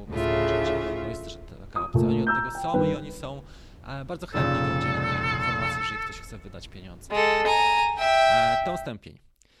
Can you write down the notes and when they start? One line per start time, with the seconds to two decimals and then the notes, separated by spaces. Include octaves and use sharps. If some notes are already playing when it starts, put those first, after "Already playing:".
0.10 D2 A2 C#3 F4 E5
1.76 D#6
1.94 A#2 A3
2.27 A#5 E6 G6
2.55 G5
2.74 G2 D#3 B4
4.34 F1 A#2 C#3 A4
7.11 G#3 A4
7.47 G#5 A#5
7.98 E5 G5